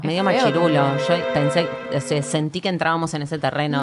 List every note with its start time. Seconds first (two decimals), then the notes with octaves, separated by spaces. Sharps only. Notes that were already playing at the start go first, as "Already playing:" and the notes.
0.15 B3 G#4 A#4 C5 E5